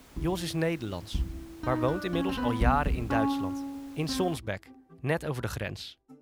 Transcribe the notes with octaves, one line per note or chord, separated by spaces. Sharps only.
E4
E4
D#4
D4
C#4
C4
B3
B3
C4
C#4
C4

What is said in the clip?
Jos is Nederlands, maar woont inmiddels al jaren in Duitsland. In Sonsbeck, net over de grens.